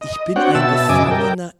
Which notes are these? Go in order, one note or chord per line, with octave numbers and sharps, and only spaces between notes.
D#5
C4 D4 F#4 C#5 F#5 G5
B2 E5 A5 E6
F#2 C#3 D#5 G#5 D6
A#4 G5